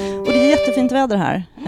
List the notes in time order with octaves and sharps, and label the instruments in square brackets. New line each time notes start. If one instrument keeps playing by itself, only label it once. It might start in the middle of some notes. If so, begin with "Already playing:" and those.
Already playing: [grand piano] G3
[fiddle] D5